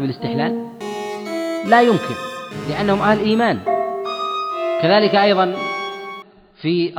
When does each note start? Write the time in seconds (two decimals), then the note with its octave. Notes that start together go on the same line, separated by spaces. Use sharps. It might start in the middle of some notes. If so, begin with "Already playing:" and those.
0.20 A#3
0.80 G#3 F#4 G#4
1.25 E4 E5 C#7
1.66 C5 D#6 A6
2.51 G#1 D3 G#3
3.31 E6
3.66 G4 E5 F5
4.06 D6 D#6
4.50 F4 E5
5.03 D5
5.53 G4 C#6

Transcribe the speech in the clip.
بالاستحلال؟ لا يمكن لأنهم أهل إيمان. كذلك أيضا في